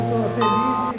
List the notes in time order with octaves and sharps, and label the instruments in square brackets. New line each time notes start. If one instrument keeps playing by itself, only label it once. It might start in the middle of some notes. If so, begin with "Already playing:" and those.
Already playing: [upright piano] A#2
[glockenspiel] A5 C6 D#6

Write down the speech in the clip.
estou feliz e